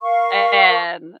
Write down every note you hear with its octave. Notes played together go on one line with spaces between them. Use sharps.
A#4 F5 C#6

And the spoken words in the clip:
and